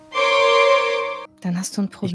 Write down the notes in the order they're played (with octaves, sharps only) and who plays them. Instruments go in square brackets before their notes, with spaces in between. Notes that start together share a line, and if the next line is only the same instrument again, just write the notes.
[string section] A#4 C5 C#5 C6 D6